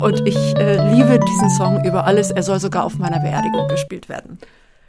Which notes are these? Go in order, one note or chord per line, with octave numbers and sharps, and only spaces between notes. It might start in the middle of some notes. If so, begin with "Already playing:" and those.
Already playing: D3
A4
A3 B4
D3 C#5
D3 D5
D3 E5
A3 D5
F#3 B5
G5
C#3 A5
C#3 E5
C#3 E5
F#3 D5
C#3 D5
D3
A3
D3
G5
D3 F#5
A3 A5
B4
D3 C#5
C#5